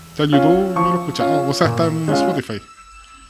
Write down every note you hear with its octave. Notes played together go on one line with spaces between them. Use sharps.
C#4 F4
F3 C#6
C#4 F4
A#2
G#3 C#4 F4